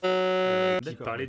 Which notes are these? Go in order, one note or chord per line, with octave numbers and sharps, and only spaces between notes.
F#3